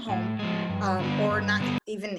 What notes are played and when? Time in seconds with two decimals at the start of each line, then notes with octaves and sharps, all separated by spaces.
0.09 A2
0.39 F3 G#3
0.69 G2
0.99 D3 G3 B3 D4
1.30 G2
1.60 D3 G3 B3